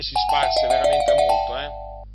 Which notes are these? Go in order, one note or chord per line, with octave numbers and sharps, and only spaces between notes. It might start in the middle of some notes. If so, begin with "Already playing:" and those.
F#5 G#5
G5 A5
E5 F#5
D#5 F5
E5 F#5
D5 E5
F#5
F5
D5 E5
E5 F#5
G5 A5